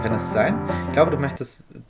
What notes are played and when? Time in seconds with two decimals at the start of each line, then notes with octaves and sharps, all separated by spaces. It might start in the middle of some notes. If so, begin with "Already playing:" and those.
Already playing: F1
0.11 F2
0.30 G3
0.49 D3
0.69 F2
0.88 C3
1.07 F2